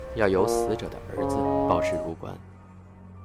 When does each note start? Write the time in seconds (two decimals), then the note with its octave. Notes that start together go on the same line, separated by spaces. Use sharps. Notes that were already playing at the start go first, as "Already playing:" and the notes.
Already playing: C5
0.36 A#2
1.17 C#3 C5
1.45 D#5
1.72 D#5